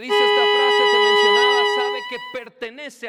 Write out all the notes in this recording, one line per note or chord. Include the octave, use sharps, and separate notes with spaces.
G#4 B5